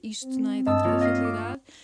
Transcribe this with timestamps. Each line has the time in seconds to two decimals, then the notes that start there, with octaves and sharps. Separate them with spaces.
0.21 C4
0.67 G2 D#5 A5 D#6 E6
0.84 A#3 F4 C#5
1.01 D#5 F5 F6 C7 D#7
1.24 D6
1.37 C#6